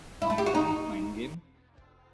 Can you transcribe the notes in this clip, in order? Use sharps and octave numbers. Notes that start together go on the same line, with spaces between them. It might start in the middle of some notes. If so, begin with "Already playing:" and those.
E4
A3
G4
F#4
D#4